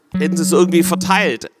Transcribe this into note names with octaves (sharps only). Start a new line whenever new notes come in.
F#3